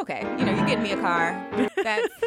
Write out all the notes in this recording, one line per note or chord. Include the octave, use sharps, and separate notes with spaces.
G3 A#3 D#4 F4
C#2 F#2 A2 C3
G#1 D#2 B5
A#3 C4 E4
A#3 C#4 G4 A4 C#5 G#5
G2 G3 G#3